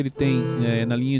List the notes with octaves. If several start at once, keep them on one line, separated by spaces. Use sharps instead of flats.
C3 E3 A4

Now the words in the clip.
ele tem é, na linha